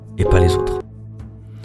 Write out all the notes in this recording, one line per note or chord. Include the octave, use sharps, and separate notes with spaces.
F#4 G#4 C5